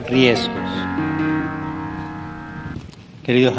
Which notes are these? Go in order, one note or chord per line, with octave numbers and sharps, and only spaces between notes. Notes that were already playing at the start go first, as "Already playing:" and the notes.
F#3
A#3
F#2
F#2
D#3
D#3
D#3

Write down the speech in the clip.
riesgos. Queridos